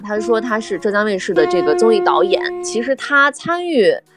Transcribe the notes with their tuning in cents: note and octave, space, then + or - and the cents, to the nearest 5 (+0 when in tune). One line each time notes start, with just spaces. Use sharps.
F4 -25
F4 +30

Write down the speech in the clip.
他说他是浙江卫视的这个综艺导演，其实他参与